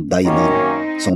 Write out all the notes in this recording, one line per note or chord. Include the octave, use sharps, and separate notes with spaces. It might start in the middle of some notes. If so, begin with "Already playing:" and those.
F#2 D#3 A#3 C4 C#4 D#4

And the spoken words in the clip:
daimon, son